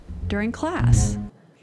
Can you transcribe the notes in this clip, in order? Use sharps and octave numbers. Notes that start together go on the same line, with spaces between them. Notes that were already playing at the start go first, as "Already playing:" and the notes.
E2
F2
A#2
G#2